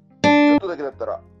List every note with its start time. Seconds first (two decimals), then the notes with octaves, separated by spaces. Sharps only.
0.24 D4